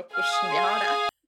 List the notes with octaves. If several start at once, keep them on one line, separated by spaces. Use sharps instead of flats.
G#4 F5 G#5 F6
D#6
C6
D#6
D#6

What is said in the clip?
og hvordan vi har det.